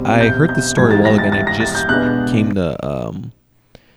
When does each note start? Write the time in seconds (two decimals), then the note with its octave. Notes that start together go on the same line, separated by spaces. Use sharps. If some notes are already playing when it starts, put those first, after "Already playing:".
Already playing: B2 G3 C4
0.21 G6
0.49 G6
0.77 G#2 E3 G3 G#6
0.91 A6
1.05 A#6
1.18 A6
1.32 A6
1.47 A#6
1.60 A6
1.75 G6
1.89 B2 G#3 B3 D4 F#6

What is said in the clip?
40? I heard this story a while ago, and I just came to um,